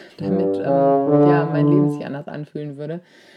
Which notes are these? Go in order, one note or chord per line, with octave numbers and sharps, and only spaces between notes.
G2
C#3
D3
D3